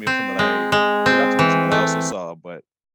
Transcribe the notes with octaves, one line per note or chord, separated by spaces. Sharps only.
C4
G#3
G#3
C4
E3
A3